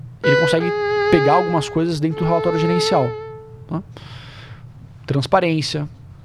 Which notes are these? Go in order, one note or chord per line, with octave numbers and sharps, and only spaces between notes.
B4
G#4
A4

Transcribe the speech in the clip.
ele consegue pegar algumas coisas dentro do relatório gerencial. Tá? Transparência,